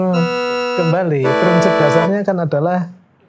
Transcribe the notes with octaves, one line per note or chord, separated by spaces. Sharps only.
B3 E6 F6
A3 E4 B4 D5